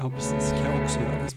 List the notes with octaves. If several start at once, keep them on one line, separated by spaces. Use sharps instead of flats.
D2 C#3 A3 B3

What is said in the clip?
Ja, precis. kan jag också göra. Det finns